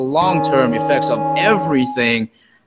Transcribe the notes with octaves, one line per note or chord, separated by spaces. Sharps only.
E2 D#3 C#4 G#5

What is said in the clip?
long term effects of everything,